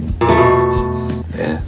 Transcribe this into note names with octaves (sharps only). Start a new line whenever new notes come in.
A#2
A3
B2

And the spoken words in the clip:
ですね。